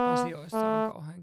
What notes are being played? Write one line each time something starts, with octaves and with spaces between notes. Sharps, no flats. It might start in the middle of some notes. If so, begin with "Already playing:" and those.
Already playing: B3
A3